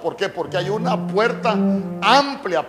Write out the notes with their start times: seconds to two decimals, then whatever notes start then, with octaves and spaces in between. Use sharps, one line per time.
0.41 D3
0.76 F3
1.45 G3
1.79 F3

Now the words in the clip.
¿por qué? Porque hay una puerta amplia,